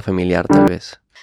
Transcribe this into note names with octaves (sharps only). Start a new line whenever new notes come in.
D3 G3